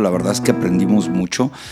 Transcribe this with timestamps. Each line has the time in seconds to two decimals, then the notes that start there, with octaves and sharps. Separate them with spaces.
0.13 B2
0.43 A#3 E4
0.73 B2
1.03 A#3 E4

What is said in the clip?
La verdad es que aprendimos mucho.